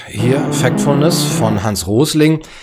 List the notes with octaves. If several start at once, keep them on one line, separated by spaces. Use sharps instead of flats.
D2 E3
D3
C3
D3
C3 E3
C3 G#3
D2 F3
D2 D3
C2 E3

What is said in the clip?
Hier, Factfulness von Hans Rosling,